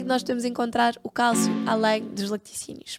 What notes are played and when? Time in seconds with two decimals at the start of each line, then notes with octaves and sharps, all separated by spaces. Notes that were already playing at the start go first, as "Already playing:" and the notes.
Already playing: F#3 A#3 C#4 F#4
1.31 F3 A3 C#4 F#4 B4